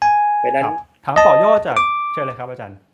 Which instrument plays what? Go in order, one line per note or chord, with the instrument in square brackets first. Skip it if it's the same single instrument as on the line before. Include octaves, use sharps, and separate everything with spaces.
[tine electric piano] G#5
D#5 A5
D6